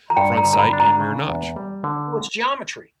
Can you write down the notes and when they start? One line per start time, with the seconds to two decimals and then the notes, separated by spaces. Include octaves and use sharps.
0.10 A#5
0.17 G2 G5
0.37 A#5
0.45 D3
0.53 A#5
0.59 B5
0.73 D4
0.80 A#5
1.00 C#3
1.29 E2
1.56 G3
1.84 D3